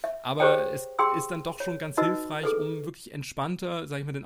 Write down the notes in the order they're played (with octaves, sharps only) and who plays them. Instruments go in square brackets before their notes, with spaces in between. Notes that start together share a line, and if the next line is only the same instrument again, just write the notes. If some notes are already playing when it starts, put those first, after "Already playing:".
[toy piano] E5
G4 G#4 C5 C#5 G5
G4 G#4 G5 C6 E6
C#5
D#4 F#4 B4 D#5 E6
G#4 A4 B4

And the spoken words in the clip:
Aber es ist dann doch schon ganz hilfreich, um wirklich entspannter, sag ich mal, den